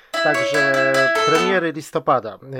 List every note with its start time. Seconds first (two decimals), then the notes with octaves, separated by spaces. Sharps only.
0.14 E4
0.34 C#5
0.54 E4
0.74 E4
0.94 E4
1.15 A4
1.35 B3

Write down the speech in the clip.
Także premiery listopada.